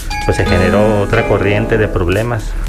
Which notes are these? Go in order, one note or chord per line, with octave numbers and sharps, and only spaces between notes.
G#5 G#6 C#7
G#3 B3 B4 D#6 F#6
A1 C3 G#4 D5